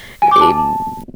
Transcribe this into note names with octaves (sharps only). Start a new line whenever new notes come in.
G#5
D6
A5